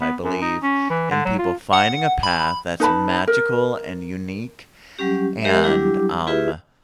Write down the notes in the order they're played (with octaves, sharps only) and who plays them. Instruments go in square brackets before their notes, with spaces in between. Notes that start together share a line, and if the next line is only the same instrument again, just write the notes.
[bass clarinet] B3
F#2
D#4
C#4
E3
D3
F#3
F4
[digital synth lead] F#5
B5
[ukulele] D#4 B4 A5 B5
A#4
[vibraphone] F#3 G3 C#4 G4
G#3 G4 A#4 C#5 D#5 E5
F#3 G3 D4 E4 G4 D6
E4 F4 G4 G#4 B4 E5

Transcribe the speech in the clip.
I believe in people finding a path that's magical and unique. And um,